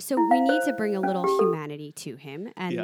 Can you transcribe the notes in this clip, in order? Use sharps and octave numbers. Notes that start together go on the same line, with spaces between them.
E4
F5
C5
C#4
G4
A4